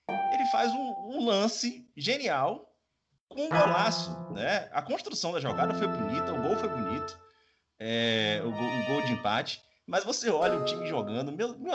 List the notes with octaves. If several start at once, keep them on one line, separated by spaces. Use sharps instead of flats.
G5
E3 F3 B4 G#5
F2 D4 A4 E5 E6
E3
D5 D#5 A#5
B2 G#4 A4 D#5 C6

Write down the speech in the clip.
ele faz um, um lance genial um golaço, né? A construção da jogada foi bonita, o gol foi bonito, é, o, gol, o, gol, de empate, Mas você olha o time jogando, meu, meu